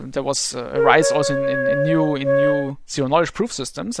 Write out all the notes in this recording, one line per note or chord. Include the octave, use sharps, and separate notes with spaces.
A#4
C#5
C#5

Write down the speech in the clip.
there was a rise also in, in, in, new in new zero knowledge proof systems,